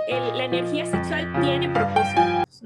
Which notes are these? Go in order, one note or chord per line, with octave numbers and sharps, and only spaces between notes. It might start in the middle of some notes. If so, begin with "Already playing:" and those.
Already playing: D#5
A#2
F3
F2
C#3 F3
G2 F5
G5
F3 G#5